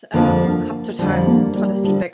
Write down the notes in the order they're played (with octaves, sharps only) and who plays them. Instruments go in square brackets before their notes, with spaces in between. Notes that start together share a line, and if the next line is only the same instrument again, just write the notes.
[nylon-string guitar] F2 D3 F3 [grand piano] A#3
[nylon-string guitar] F2 D3 F3 [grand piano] G3
[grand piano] A#3
G3
[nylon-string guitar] D3 F3 [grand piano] G3